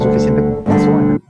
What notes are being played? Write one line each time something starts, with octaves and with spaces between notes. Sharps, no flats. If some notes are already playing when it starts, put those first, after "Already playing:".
Already playing: D2 D3 G3 D4
D2 D3 G3 D4